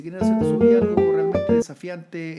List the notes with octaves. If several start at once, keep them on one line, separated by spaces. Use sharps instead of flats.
A3
D#3
A#3
G#3
G4
D5
A#3